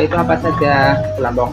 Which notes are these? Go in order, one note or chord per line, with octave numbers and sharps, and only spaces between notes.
C3 F3 B3 C#4
A#2 E3 F3 C#6
D#5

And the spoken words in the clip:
itu apa saja? Kelompok